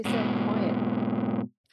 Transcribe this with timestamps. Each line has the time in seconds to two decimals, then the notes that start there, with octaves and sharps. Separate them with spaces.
0.05 G#2 B2